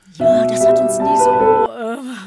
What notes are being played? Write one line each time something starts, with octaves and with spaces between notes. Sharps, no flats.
B2 E5
G3 E5
G3 A5
B4
B4
G3 A4